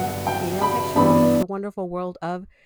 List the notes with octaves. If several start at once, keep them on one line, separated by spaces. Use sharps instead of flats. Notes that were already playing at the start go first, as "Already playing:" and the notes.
Already playing: G1 G2 F#3 F#5
G5
B5
G2 E3 B3 D4 B5